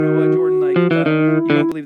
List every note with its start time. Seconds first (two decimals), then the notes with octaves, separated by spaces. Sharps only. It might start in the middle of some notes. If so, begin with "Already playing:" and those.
Already playing: D#3 F#4
0.76 F3
0.91 E3
1.05 D#3 D4
1.22 D#4
1.28 E4
1.50 D3